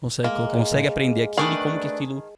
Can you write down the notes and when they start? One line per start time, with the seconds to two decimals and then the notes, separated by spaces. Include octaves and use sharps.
0.24 G#3 A#3
1.37 D#3 A3 D4 G#4 B4 A5